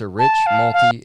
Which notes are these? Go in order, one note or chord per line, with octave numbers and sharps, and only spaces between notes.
A5
F5
F5